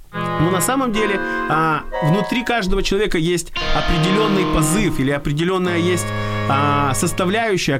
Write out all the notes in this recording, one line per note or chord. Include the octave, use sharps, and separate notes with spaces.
A#2 E3 G#3
A#3 E4 F#4 G#4 B4 C5
C5 C#5 D#5 F#5 A#5 B5
D#3 F4
G#2 C#5